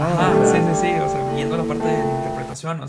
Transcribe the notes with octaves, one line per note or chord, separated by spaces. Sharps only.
A3 D4 A4 D5 G5
G3
A3
G4 D5 G5
A#3 E4 A4
A3 F4 A#4 E5 G5